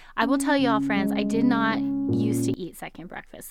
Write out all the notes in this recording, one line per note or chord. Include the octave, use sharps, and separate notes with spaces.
C#4
C#3
G#3
C#3
C#4
A#2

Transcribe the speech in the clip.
I will tell you all, friends, I did not used to eat second breakfast.